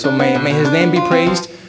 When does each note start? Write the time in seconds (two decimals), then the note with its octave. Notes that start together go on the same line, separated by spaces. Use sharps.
0.04 D4
0.19 B3
0.35 B2
0.50 B2
0.65 D4
0.81 B3
0.96 F4
1.11 C4
1.27 F3